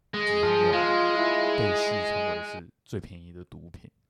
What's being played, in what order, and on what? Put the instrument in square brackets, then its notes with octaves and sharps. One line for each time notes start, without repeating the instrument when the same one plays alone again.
[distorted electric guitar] G#3
[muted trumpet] G#4
[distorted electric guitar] F3
[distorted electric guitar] G#3 [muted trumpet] F4
[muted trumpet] E4